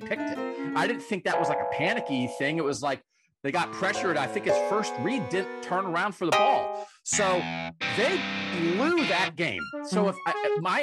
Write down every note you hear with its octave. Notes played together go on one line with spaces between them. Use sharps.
A3
D4 D#4 E5
C4 F4 A#4 C5
C#4
A#4
B4 C#5 E5 F5 G#5 A5
A2 C6 D6
C5 C#5 F5 F#5
B3 G#4 C5 D5 F#5 C#6
F#4 A#4 A6
G#3 G4 D#5
E2
G2 C4
E3 F4
F6
D4
F#3
C#6
G#4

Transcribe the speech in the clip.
picked it. I didn't think that was like a panicky thing. It was like they got pressured. I think his first read didn't turn around for the ball. So they blew that game. So if I, my